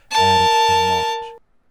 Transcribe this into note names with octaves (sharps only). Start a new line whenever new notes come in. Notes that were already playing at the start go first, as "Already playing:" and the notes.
A#4 A5